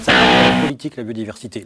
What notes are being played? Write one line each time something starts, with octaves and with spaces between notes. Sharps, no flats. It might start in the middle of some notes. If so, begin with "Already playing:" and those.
B1